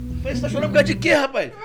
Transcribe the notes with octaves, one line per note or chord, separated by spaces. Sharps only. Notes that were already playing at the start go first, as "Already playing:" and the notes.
Already playing: B1 B3
E2
B2 B3
A#3
G#3
A#2 G3
A#1